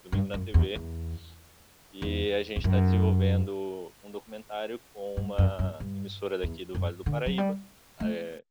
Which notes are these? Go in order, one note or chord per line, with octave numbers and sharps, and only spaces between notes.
G2
F#2
E2
E2
E2
E2
F#2
G2
F#2
F#2
G2
E2
F#2
D3
F#3
G3
A3